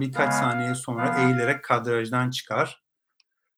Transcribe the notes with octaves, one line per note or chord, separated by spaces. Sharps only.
C#3 G#3 B3 F5
F3 B3 F5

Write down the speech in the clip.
Birkaç saniye sonra eğilerek kadrajdan çıkar.